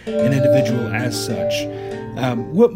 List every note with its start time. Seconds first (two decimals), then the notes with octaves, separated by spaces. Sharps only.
0.07 G3 A3
0.19 A2 F3
0.32 G3
0.37 D4
0.52 D3 G4
0.68 F3 A3
0.83 A2
0.99 D4
1.14 G4
1.30 D3 A3
1.45 A2
1.60 D4
1.76 G4
1.91 C3 A3
2.07 A2
2.22 D4
2.37 G4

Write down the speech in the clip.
an individual as such. Um, what